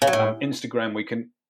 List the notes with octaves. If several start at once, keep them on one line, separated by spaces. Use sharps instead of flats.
C#3
F#3
A2